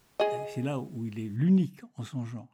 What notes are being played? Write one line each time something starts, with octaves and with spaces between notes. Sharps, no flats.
G#4 D#5